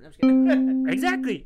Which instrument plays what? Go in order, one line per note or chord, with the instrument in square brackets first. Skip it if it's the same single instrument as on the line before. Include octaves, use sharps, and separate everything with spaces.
[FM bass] C4